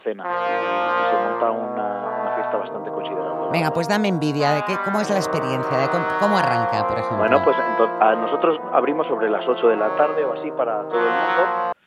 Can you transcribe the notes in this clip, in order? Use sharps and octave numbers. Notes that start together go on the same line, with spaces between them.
F3
A#2
B2
A3
C3 D#3 A#3
B2
G#3
G3
C3 D#3 F#3
F#3
A#2 F3
C4
E4
A#2 F3
D#4
A2 F3 B3
A3
C3 D#3 F#3
A#2 F3 F#3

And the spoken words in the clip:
cena, y, y se monta una, una fiesta bastante considerable. Venga, verdad. pues dame envidia de qué, cómo es la experiencia, de cómo, cómo arranca, por ejemplo. Bueno, pues entonces, a nosotros abrimos sobre las 8 de la tarde o así para todo el mundo.